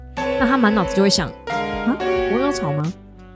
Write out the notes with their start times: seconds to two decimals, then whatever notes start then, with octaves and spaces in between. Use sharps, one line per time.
0.17 C4 A4 B4 C#5 A5
1.47 D3 G#3 A#4 F5
2.00 A#3 C#4 F#4 G4 C#5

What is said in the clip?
那他满脑子就会想，啊，我有吵吗？